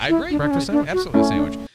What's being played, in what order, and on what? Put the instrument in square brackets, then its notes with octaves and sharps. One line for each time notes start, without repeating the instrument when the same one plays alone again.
[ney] E4
D4
D4
C#4
D4
F#4
[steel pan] A3 C#4 [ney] E4
[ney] D4